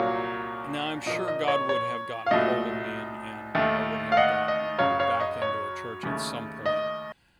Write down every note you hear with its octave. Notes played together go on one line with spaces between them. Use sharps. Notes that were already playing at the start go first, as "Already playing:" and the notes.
Already playing: C2 A#2 F#3 A#3 C#5 F5
A#2 F3 A#3 D#5
D#5
C#5
C#5
F5
C2 A#2 F#3 A3 D#5
D#2 D#3 A3
F5
D#5 F#5
D#5
F#2 C#3 F#3 C#5 F5
C#5 F5
D#5
C#5
D#2 C#3 A3
D#5